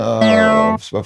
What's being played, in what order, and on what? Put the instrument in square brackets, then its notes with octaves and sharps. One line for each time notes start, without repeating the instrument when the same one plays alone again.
[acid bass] A3 [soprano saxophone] E5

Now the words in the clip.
э, в